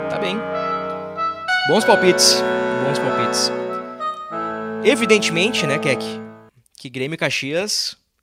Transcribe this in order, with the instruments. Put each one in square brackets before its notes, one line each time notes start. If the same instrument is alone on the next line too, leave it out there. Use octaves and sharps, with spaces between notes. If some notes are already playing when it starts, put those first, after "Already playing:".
Already playing: [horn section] F#2 D#3 G#3
D#5
E5
E5
F#5
B2 F#3 A3 F#5
E5
E5
D#5
A2 E3 A3 E5
E5
D#5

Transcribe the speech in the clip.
Tá bem. Bons palpites, bons palpites. Evidentemente, né, Keck, que Grêmio e Caxias